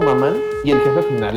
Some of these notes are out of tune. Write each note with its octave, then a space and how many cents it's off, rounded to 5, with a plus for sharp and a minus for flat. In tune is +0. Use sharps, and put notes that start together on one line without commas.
G#4 +35
G#4 +10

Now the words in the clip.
maman y el jefe final